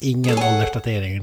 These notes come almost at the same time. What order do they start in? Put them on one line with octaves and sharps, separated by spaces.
G#4 A4 C#5 G#5 F#5